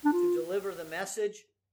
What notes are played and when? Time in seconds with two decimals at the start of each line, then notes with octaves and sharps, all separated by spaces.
0.05 D4
0.13 F4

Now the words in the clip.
to deliver the message